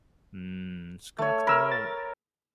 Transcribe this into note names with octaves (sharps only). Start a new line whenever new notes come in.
A3 C#5
A#4 B5 E6 F6
A6